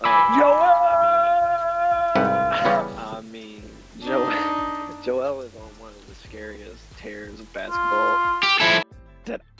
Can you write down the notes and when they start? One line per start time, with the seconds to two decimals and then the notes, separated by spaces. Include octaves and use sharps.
0.04 G#5 B5 D6 E6
2.15 C2 G#2 G3 G4 B4 F#5
2.65 C#3 E3 G3 B3 C#4
4.03 D4 D#4
7.69 F4
8.43 G4
8.60 F3 E4 A4 G#5